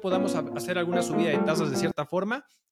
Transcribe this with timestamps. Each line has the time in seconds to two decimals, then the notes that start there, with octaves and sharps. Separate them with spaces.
0.10 A#2 B3 C#4
0.51 A#2
0.92 F3 A#3 C4
1.12 G#3 A#3
1.33 F3 G3 A3
1.53 F#3 G#3
1.74 A#2 G3